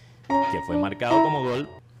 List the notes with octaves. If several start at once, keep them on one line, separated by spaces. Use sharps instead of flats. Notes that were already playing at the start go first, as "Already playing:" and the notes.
C#4 A#5
D4
E4 A#5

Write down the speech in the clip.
que fue marcado como gol,